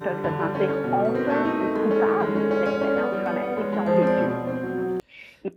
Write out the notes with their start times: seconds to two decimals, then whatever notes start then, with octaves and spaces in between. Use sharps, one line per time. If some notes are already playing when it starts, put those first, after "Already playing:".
Already playing: D3 G4
0.09 G3
0.24 D3
0.39 G3
0.54 C#4 A4
0.69 C#4
0.84 B2
0.99 B2
1.05 B4
1.14 C4 A#4
1.30 A3
1.45 D#4
1.60 A3
1.75 G#3 A4
1.91 C#4
2.06 D#3
2.20 G#3
2.35 C#4
2.51 C#4
2.66 C#4 D5
2.81 C#4
2.96 B3
3.12 G3
3.26 B3 C#5
3.42 B3
3.57 G#3
3.73 G#3
3.86 F3 C5
3.97 C5
4.02 C4
4.07 D5
4.17 B2
4.32 B2
4.47 C4
4.63 F#3
4.78 F#3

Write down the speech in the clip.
peuvent se sentir honteux ou coupables des expériences traumatiques qu'ils ont vécues. Ils